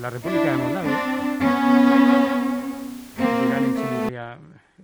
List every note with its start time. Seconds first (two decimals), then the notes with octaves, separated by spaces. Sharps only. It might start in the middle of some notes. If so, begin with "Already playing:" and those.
0.25 D4 E4
0.84 C4 D4
1.41 B3 C#4
3.17 A#3 C4
3.75 A3 B3